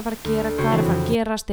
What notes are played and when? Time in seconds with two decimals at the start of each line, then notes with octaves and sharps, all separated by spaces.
0.25 D2
0.58 C#3 F#4 C5 C#5 G5
0.72 E3 C4 E4
0.85 F2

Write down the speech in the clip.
að fara að gera, hvað er að fara að gerast